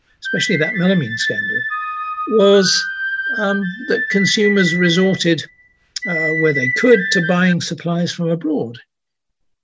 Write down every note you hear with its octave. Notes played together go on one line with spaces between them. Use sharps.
G6
B6
C7
B6
A6
D#6
D#6
D#6
D#6
F#6
G6
G6
A6
A6
B6
B6
G6
A6
G6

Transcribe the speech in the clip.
especially that melamine scandal, was um, that consumers resorted uh, where they could to buying supplies from abroad.